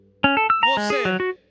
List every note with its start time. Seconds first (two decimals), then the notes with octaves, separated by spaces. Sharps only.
0.24 C#4
0.37 A4
0.50 E6
0.63 A#5
0.77 G#3
0.90 G#4
1.05 F#3
1.20 F#4